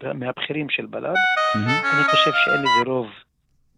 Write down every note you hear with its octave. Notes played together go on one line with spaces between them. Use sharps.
F#5
D#5
A4
C#4
D#5
F5
F5
B5